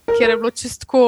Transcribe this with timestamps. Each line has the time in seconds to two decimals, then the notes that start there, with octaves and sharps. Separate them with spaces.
0.08 A#4
0.23 A#4